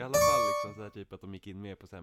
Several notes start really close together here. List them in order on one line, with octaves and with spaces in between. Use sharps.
D5 D6 C#6